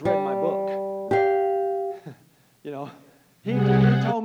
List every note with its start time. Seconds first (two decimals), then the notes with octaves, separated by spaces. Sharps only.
0.05 G3
1.11 G4 F5
3.43 C3 G3 G#4 F#5